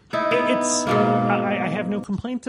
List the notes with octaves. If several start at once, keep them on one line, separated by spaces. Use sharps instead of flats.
D#4 E4
B3
G#2 B2 A#3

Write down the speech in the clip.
It, it's I, I have no complaints